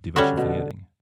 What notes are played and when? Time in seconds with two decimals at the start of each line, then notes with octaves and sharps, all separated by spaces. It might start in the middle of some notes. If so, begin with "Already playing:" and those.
0.16 D3 G3 C#4 F#4 C#5 E5
0.37 B2